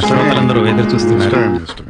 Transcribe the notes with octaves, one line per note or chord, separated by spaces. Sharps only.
G#3 G#4
G#3
G#3
A#2
G#3
A#2
A#2
A#2
A#2